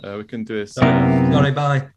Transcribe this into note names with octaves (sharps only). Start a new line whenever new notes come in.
F#2 C3 A#3 B3 E4 A#4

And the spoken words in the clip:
Uh, we can do this. Sorry. Um, Sorry, bye.